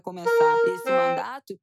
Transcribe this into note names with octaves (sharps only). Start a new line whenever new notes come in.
A#4
C4